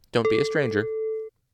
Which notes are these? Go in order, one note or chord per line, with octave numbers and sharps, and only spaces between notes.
A4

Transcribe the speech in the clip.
Don't be a stranger.